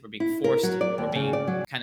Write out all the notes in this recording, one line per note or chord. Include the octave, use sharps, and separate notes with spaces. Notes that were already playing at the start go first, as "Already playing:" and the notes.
E4
A#4
F#3
D5
D#2
C#3
D5
F#3